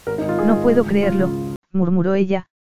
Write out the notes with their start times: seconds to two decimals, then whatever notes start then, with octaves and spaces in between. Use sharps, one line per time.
0.07 G#1 A#4
0.18 D#4
0.23 G#1
0.29 F4
0.38 G#1 G#4
0.55 G#2
0.71 C#2
0.87 C#2
1.02 C#3 F4
1.18 C#3